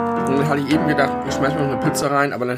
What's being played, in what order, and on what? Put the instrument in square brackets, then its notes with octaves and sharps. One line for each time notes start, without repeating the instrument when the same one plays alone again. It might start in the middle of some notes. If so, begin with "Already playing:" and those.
Already playing: [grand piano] G2 D3 F#3 [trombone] A#3
[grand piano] G2 D3 F#3
[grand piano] E2 C#3 E3 A3 D4 [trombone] B3
[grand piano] E2 C#3 E3 A3 D4 [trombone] C4
[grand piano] C3 F3 G#3